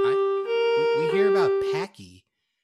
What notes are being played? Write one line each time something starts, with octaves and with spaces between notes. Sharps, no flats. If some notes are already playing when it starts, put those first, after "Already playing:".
Already playing: G4
A#4
G4